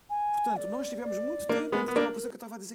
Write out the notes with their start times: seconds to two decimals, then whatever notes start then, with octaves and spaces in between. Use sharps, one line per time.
0.10 G#5
0.56 D5
1.03 D5
1.49 A#3 D4 A#4
1.72 G#3 B3
1.88 B3
1.96 A#3 D4